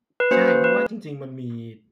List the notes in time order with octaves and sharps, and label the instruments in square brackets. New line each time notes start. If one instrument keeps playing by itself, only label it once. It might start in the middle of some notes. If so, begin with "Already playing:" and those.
[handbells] B4
A#3 C#4 F#4 C5
B4
B4